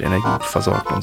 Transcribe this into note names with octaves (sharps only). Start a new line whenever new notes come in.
A#5 C6 D6
D4 E4 F4 G4 A#4 F#5
D5 A#5 D#6
D#5 G5 D#6
F#4 F5 A5 C6 D6 F#6
F4 A4 B4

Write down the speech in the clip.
Energie versorgt und